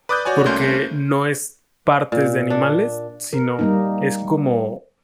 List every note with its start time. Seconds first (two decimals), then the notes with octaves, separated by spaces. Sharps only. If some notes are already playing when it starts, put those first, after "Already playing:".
0.09 B4 D5 D6 D#6 F#6 G6
0.25 F#4 C#5 D5 G#5
0.46 C2 A3 A#3 C#4 C6 G6
2.12 A#2
2.50 D4
3.33 A#4
3.59 G3 A#3 D#4